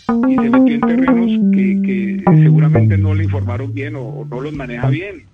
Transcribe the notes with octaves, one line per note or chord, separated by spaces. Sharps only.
A#3
C4
A#3
C4
A#3
A#3
C4
C4
A#3
A3
G3
F#3
D#3
A2
G2
A#2
A2
A#2
C3
D3
C3